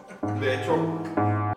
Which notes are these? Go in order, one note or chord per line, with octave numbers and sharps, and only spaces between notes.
G#2
E3
G#2